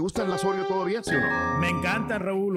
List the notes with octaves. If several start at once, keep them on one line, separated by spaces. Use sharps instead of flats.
G4 C#5 G5
E2 C#3 G#4 E5 G5 G#6 A#6
F2 A#5 D6
D2 D3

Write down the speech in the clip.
gustan las Oreo todavía, sí o no? Me encantan, Raúl.